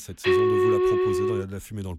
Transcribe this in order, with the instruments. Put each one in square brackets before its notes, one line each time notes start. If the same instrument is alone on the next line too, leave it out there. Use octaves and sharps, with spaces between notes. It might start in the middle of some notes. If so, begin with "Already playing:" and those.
[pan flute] F#4